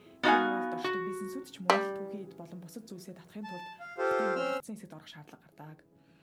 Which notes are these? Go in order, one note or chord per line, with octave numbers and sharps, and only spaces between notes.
B3 D#4 F#4 D#5 F5 G#5
F#4
G3
A5
F5
F4 G4 A4 C5 F5
C4 C#4 C6 E6 F6